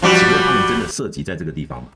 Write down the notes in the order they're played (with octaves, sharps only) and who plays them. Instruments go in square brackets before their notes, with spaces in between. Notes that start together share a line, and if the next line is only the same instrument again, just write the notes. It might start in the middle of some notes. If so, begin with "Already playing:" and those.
[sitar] F3 G3 F#4